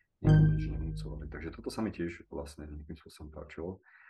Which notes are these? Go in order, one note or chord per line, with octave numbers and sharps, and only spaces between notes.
G#1 D#3 G6